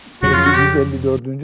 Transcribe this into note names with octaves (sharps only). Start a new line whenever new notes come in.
F2 C#3 F#3 F#4
F4
F#4
G4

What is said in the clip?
154.